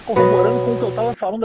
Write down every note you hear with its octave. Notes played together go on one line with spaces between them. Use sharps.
B2 F#3 B3 B4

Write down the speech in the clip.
corroborando com o que eu estava falando